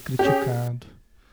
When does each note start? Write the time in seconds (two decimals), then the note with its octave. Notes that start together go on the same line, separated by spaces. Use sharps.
0.19 G4
0.23 C#4
0.26 G#4